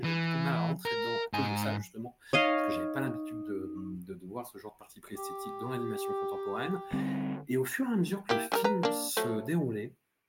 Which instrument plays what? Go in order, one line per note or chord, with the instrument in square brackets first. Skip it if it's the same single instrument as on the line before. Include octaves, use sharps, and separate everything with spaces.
[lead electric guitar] E3
A#4
G#2 G#5
[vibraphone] D#4 [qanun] C#5 D#5 F5
[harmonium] G4
[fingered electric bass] D3 G3 C4
[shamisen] A#3 E4 G4
G3 G#4 A#4
B4 A#5
A#3 D4
F3 F#3 A3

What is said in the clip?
J'avais beaucoup de mal à rentrer dedans à cause de ça, justement, parce que j'avais pas l'habitude de, de, voir ce genre de partie pris esthétique dans l'animation contemporaine. Et au fur et à mesure que le film se déroulait